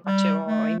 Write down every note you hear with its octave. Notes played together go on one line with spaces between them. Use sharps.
G3
A3